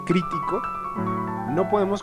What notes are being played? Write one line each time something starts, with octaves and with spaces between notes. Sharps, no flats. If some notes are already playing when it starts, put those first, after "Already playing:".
Already playing: C#3 F#3 C#6
E6
D6
C#6
B5
E6
D6
E6
D6
C#6
A2 F#3 A3 B5
C#6
B5
A5
G5
F#5
E5
G5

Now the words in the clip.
crítico, no podemos